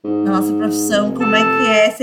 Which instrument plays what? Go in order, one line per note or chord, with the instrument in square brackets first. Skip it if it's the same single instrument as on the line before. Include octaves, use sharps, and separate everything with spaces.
[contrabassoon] G#2
F1
[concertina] A4 A5